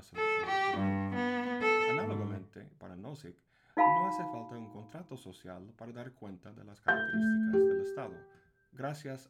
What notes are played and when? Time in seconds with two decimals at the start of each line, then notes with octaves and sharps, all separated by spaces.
0.16 A4
0.46 G4
0.77 G2
1.14 B3
1.61 A4
2.00 G#2
3.77 D#4 F#4 F5 A5 B5
6.88 G6
7.13 A3
7.53 G4